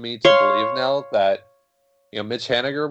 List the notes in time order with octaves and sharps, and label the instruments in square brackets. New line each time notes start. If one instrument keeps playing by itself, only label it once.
[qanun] C#5 F5 C6